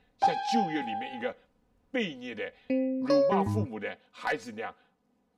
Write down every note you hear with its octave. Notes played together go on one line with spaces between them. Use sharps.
G5 G#5
C4
C#5
G3
G#2